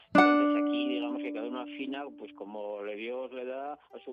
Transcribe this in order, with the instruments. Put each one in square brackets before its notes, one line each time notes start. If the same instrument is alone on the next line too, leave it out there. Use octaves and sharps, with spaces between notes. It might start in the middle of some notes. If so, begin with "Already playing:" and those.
[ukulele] D4 F#5